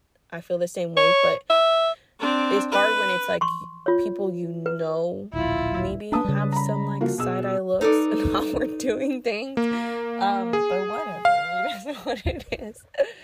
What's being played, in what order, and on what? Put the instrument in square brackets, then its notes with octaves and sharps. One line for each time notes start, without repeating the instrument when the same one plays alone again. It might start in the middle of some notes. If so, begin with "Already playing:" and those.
[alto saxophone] C#5
E5
[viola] C4 D4
B4
[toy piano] C6 C#6
F4 C#5
B4
[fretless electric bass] D1 A#1 [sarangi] E4 [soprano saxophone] F4
[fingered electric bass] A#3 D4 [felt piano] B4 A5 D#6
[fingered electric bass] C#3 G3
[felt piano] A#5 B5
F3 A#3 F#4
B2 G#4 E6
[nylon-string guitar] D#4 A4 B4 D5
[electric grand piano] A#3
G#4
F5